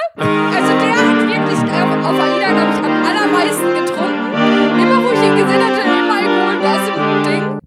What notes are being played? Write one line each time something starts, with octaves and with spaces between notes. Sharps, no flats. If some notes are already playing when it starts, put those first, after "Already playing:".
D#3 G#3 D#4 A#4
D#3 G3 C4
D3 G3 A#3 D4
D#3 G3 A#3
D#3 G#3 C4
C4 G4 D5
D3 G#3 C4 D#4 A#4
D#3 G3 A#3 F4 C5
D#3 G3 D4 G#4
C4 F4 C5
G3 A#3 D4
D#3 A#3 D4 G4 D5
A#3 F4 C5
D3 G3 D4 G4
C4 G4 C5
A#3 D4 F4
G3 D4 F4 A#4
G3 C4 G4 D5
D3 G#3 D4 G4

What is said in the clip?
Also der hat wirklich auf, auf AIDA, glaube ich, am allermeisten getrunken. Immer, wo ich ihn gesehen hatte, immer Alkoholglas im Ding.